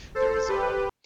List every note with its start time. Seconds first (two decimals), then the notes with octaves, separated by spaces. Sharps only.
0.15 A4 C5
0.49 G4 B4